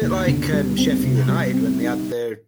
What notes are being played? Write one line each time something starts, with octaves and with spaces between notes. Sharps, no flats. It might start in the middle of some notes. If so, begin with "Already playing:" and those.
D#2
D3
G3
C4
C3
G3
C4
D#4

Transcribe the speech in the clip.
bit like um, Sheffield United when they had their